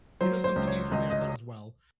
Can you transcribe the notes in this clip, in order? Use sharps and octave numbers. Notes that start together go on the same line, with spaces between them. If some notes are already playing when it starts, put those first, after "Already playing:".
F#3 C5
C5
C#2
C#5
C#2 D#5
D#5